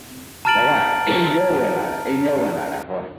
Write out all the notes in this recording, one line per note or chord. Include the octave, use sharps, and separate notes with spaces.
A5 A#5 F6 A6 D7 F#7